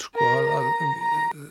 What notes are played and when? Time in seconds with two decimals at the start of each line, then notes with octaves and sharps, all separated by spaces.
0.14 A#4 A#5
0.46 A#5
1.01 A#5